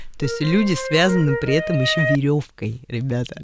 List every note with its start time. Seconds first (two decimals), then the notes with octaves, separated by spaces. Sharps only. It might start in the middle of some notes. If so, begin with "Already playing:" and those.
0.20 A#4
0.42 C5
0.73 C5
1.05 A#4
1.25 A#4
1.46 D#5